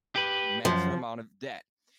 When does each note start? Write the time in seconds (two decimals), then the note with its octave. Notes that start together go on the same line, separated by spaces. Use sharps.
0.16 G4 B4
0.65 F#2 F3